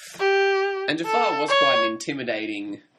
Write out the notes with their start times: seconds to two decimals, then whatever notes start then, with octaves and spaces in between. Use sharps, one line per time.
0.19 G4
1.06 A4
1.48 C#5